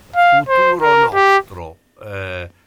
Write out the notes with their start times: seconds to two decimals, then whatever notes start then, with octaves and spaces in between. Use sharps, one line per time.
0.16 F5
0.49 C5
0.82 A#4
1.14 G4